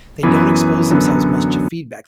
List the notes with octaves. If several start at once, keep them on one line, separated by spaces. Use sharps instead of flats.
F#2 E3 B3
F#2 D3 F#3 B3